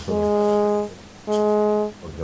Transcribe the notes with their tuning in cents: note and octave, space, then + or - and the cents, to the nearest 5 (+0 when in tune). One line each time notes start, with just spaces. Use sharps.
G#3 +0
G#3 +20